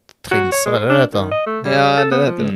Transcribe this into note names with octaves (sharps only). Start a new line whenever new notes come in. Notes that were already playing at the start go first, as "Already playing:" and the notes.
F#4
C#5
G#3
D4
D#3
D#5
A3
G3
A4
B3
F3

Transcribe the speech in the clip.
trinser, er det det heter? Ja, det det heter det.